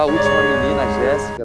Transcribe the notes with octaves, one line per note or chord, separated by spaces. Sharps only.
G#2 C#5
D5
G#3 C#5
G#2
G#2
G#2
G#3
G#2